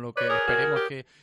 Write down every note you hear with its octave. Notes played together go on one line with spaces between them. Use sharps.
B4 C#5 D5
G#4 A#4
F#4 A#4
G4